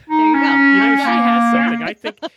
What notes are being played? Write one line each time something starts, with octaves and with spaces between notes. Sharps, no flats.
D#4
C#4
A#3